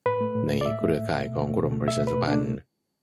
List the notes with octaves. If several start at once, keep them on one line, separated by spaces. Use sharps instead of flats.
A2 B4
A3
A2
A3
D5
A2 E5
A3
A2
A3
B2
A3
B2
A3
B2 E5
A3
B4
B2
A3 D4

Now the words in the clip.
ในเครือข่ายของกรมประชาสัมพันธ์